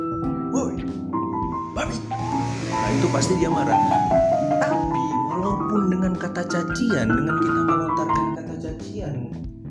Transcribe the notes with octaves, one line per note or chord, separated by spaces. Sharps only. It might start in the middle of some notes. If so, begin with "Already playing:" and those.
Already playing: E3 E6
C3
F2
C3
A2 A#5 C6
A5 B5
A2
A#5 C6
E3
E3
G5
G#5
A5
C#3 G#5 A#5
E3
A5 B5
C#3
E2
D3 G#5 A#5
G5 A5
F2
F#5 G#5
F2 E5 F#5
D#5 F5
D3
D#5 F5
E3 G#5 A#5
A5 B5
G#2
A5 B5
E3 A#5 C6
B5 C#6
E3 C#6 D#6
D6 E6
E3
E3
E3 D#6 F6
F6 G6
F#2
F6 G6
A2 E6 F#6
D#6 F6
A2
D#6 F6
E3 D6 E6
B5 C#6
A2
A#5 C6